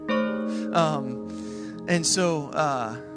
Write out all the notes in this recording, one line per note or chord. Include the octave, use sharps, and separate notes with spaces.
A3 C5 C#5 C#6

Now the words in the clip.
Um, and so uh,